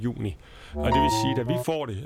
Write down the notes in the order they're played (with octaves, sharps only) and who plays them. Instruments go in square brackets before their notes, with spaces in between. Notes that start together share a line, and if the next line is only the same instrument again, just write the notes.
[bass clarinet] D2
[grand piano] A#5
[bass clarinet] A2
B2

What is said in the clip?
juni. Og det vil sige, da vi får det...